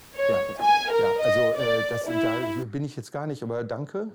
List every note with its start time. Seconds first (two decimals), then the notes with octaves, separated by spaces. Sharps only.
0.17 C#5
0.60 G#5
0.93 A#4
1.22 D#5
1.59 D5
2.07 E4